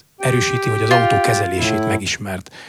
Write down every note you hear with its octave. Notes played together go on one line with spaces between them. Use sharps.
G4 G5
F4
A2 E4